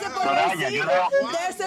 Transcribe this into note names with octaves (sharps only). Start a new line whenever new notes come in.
F#5
F5
C#5
C#5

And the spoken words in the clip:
Soraya, yo he dado-